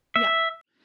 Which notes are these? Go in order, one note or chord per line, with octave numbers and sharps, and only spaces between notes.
E5